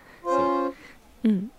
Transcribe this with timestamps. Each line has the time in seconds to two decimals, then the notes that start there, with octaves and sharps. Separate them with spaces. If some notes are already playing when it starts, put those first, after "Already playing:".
0.25 F4
0.27 C5
0.30 C#4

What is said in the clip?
そう。うん。